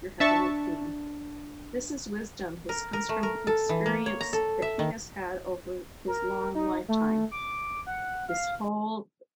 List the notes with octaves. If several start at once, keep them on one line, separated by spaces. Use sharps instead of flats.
D4 E5 A5 C#6
A#4
A#4
A3
A#4
A4
E3
A#3
C#5
A#5
A4
E5
D#3
A#4
D#4
A3
D6
F#5
F5